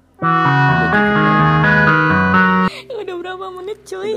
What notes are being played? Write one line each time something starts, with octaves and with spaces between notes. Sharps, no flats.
E3 F#4
C#3
E2
G#3 G#4
D#3
D#2
G#3 B4
D#3
F#2
F#3 A#4